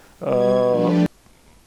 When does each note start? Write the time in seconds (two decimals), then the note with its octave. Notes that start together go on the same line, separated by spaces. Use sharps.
0.23 G3 G#6
0.69 F3 A3 D4 G4 B4 D5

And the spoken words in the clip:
uh,